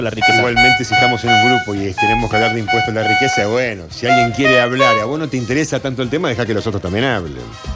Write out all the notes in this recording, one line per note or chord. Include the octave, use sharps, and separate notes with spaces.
F#5
F#5
F#5
F#5
G#5
F#5
F#5
F#5
F5
D#5
C#5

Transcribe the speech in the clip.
a la riqueza. Igualmente, si estamos en un grupo y tenemos que hablar de impuestos a la riqueza, bueno, si alguien quiere hablar y a vos no te interesa tanto el tema, deja que los otros también hablen.